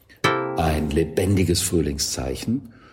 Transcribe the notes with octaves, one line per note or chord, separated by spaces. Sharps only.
C3 A#3 E4 A4 G5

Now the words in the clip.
ein lebendiges Frühlingszeichen.